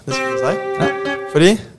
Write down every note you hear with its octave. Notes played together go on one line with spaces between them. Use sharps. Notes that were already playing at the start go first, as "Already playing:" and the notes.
C4 G4
C#4
C#4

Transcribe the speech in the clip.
Det skulle jeg si. Ja. Fordi